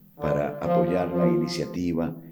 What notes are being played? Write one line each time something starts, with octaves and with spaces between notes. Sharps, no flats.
D3
F3
F3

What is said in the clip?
para apoyar la iniciativa